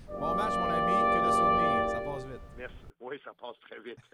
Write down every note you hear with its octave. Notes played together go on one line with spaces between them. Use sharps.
F#1 A#3 F4 G4 D5